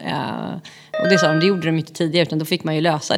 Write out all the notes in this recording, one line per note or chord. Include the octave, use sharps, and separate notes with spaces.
D#5
G6
D#6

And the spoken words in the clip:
Eh, och det sa de, det gjorde de inte tidigare utan då fick man ju lösa